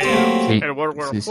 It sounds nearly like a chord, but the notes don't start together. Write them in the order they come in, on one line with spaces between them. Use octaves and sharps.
G4 C4 A#3 A3 F#3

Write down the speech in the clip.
el, Sí, el World War sí.